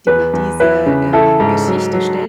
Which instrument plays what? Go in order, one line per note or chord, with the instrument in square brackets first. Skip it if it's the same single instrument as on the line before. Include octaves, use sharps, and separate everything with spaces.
[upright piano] E2 [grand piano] B4
[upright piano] E2
[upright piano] E4 [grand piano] B4
[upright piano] C#3
[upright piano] E4 [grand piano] A4
[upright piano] G#2
F#3
F#3